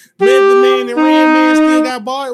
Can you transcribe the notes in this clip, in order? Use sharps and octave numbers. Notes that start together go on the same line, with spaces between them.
G4
D#4